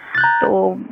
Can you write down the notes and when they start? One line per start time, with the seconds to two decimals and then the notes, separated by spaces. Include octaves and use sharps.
0.15 A6
0.18 F#6
0.21 G6
0.24 A#5